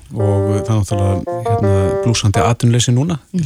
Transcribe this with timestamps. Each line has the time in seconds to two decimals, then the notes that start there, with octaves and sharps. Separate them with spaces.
0.20 G3
0.91 F3
1.27 F3
1.46 A#3
1.63 G3
2.35 A#3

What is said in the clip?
og það er náttúrulega hérna, blúsandi atunleysi núna mm -hmm.